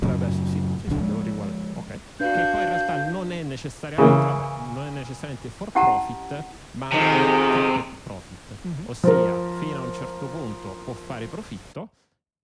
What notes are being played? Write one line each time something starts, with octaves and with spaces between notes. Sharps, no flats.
F#2 A2 C#3 F#3
D1 B1 D3 D4
F3 G#3
D4 F#4 B4 F5 G6
C#3 E3 A#3
C#4 E4 G4 F#5 A5 A#5
F2 G#2 C3 D#3
F3 A#4